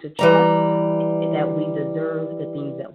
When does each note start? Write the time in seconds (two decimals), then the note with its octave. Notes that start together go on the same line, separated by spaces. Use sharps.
0.19 E3 G3 A#5